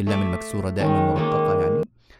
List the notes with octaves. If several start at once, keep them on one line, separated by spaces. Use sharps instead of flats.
A3 E5 D6
D#3 G#3 C#4
D#3 G#3 A#3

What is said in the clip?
اللام المكسورة دائما مرققة يعني.